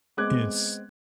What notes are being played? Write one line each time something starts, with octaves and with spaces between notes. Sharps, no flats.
G#3 B3 C4 D6 F#6 G#6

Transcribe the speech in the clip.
It's